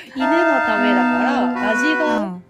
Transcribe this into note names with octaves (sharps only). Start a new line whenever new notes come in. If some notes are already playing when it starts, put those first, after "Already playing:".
D#4 E5 F5 A5
B3
F#4 B4